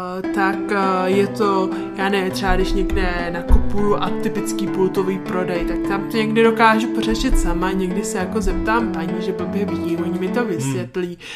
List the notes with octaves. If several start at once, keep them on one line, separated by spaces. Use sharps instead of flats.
E4
G3
C4
B2
E4
G3
C4
B2
E4
G3
C4
B2
D3
A3
E4
D3
D3
A3
E4
D3
D3
A3
E4
D3
E4
F#3
A3
F#2
E4
F#3
A3
F#2
E4
F#3
A3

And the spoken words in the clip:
tak uh, je to, já nevím, třeba když někde nakupuju a typický pultový prodej, tak tam to někdy dokážu pořešit sama, někdy se jako zeptám paní, že blbě vidím, oni mi to vysvětlí, hmm.